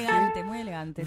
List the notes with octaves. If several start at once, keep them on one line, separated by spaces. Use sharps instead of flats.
A4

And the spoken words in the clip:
elegante, muy elegante.